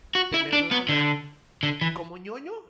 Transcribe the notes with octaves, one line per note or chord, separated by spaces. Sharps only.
F#4
E4
D4
B3
D3
D3
E3